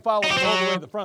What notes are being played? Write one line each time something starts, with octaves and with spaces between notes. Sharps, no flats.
D#4
G4
C4
F#3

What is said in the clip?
followed him all the way to the front